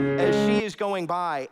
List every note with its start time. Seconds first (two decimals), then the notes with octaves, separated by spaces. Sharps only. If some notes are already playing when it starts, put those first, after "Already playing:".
Already playing: C#3
0.22 G#3